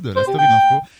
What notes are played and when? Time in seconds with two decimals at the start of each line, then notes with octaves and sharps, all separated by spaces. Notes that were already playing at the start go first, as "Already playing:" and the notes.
0.16 C5
0.28 G4
0.39 G5